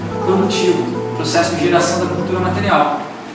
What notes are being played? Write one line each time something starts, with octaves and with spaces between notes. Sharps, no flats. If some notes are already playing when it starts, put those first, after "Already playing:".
Already playing: G#2 F3 A#3 B4
G#2 A4
G#4
F3 A#3 G4
F#4
A#2 A4
G3 B3
A#2 B4
G3 B3
G2 C#5
D3 F3 A#3
G2 C5
D3 F3 A#3
G2 B4
D#3 F#3 B3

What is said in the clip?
produtivo, processo de geração da cultura material.